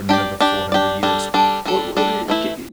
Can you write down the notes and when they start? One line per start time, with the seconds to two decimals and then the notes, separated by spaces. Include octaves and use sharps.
0.09 D4 G4 D5
0.40 D4 G4 D5
0.72 D4 G4 D5
1.03 G3 D4 A4
1.34 G3 D4 A4
1.65 G3 D4 A4
1.97 G3 D4 A4
2.28 E3 A3 E4